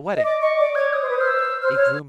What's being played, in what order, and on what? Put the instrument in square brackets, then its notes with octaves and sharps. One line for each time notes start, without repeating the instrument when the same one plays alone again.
[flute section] D#5
[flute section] D5 [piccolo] D6
[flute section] D#5 [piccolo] C#6
[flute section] D5 [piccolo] D6
[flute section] C#5 [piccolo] G#6
[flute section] C#5 [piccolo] D#6
[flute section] C5
B4
[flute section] C5 [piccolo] F6
[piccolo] E6
[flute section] C5 [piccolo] F6
[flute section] C#5